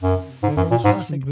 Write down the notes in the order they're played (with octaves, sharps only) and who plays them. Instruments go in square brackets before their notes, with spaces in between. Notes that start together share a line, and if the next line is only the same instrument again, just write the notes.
[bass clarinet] F#2
G#2
F#2
A#2
G#2